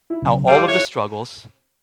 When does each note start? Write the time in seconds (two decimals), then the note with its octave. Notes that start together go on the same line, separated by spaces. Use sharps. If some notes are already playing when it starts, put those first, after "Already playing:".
0.10 E4
0.22 B1 C#3
0.48 G3 A4 F5 C6 D6
0.68 E4 C#5 F#6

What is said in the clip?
how all of the struggles,